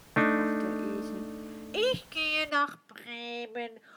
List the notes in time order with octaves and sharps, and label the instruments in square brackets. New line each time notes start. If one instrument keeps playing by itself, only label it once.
[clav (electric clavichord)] A3 D4 D#4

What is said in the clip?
sprach der Esel. Ich gehe nach Bremen